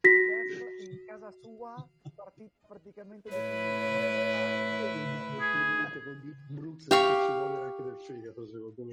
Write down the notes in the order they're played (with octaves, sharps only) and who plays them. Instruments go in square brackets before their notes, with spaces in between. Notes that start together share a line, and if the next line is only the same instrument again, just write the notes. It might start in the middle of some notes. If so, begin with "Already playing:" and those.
[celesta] F#4 A#6 B6
[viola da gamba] A2 E4 B4 [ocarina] C#5
[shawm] G#4
[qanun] G4 F5 C#6